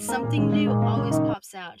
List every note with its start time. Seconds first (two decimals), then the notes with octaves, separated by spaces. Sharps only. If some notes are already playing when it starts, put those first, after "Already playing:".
Already playing: G#2 G#3
0.08 A#3 A#4
0.23 A#2 A#3
0.38 D#2 D#3 G#3
0.53 G#3
0.67 A#2 A#3
0.82 A#2 A#3
0.97 C#3 C#4
1.11 D#3 D#4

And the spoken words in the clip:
Something new always pops out.